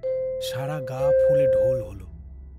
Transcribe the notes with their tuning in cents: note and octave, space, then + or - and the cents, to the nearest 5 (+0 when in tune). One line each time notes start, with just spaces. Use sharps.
C5 -10
C5 +10